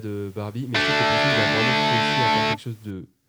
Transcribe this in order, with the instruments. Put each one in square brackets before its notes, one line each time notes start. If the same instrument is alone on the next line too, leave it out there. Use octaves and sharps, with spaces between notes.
[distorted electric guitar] A3 D4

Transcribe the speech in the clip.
de Barbie, mais je trouve que pour Things a vraiment réussi à faire quelque chose de.